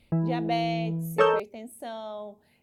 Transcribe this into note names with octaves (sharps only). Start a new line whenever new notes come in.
E3
A4 A#4 C#5 D#5 E6 G6